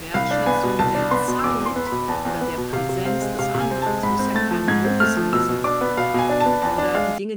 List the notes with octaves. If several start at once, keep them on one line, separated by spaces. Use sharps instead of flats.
C2 F5
D4
B3 G#5
B2
C2 A5
D4
B3 C6
B2
E6
E2 D6
E2
C6
B3
B5
B2
E2 A5
E2
B3
B2
C3 F5
C3
C4 F5
G#3
C3 F5
C3
G#5
C4
G#3 A5
G#2 B5
C4
A3 A6
F3
G#2 G#6
C4
A3 F6
F3
B2 E6
B2
D4 D6
B3
B2 F5
B2 G#5
D4
A5
B3
E2 A5
D4
G#3 F5